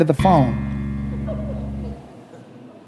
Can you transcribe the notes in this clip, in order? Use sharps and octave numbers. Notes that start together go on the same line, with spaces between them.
C#2 A#2